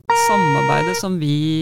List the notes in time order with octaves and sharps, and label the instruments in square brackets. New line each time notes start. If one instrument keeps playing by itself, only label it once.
[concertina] A#4 [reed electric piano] A#5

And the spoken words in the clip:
samarbeidet som vi